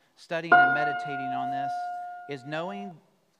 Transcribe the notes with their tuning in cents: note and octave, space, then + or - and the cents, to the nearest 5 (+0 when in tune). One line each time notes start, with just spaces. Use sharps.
F5 +35